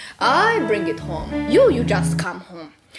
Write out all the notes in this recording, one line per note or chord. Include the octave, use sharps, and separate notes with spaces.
G#2 E3 D4
E4
D2 D3
D4
E2 C#3 E3